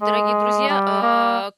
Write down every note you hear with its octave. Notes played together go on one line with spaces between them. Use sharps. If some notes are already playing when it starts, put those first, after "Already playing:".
Already playing: G#3
G3
A#3